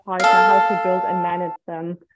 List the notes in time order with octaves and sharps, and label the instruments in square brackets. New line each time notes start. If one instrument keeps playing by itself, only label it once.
[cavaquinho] A4 F5